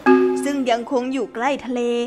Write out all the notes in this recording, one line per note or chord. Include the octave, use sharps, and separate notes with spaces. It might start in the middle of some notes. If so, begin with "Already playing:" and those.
C4 F#4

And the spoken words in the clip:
ซึ่งยังคงอยู่ใกล้ทะเล